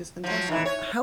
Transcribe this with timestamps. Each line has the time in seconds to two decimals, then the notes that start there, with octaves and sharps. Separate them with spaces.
0.24 F3 F#3
0.48 D#3 E3
0.65 C#5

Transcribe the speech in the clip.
is fantastic. How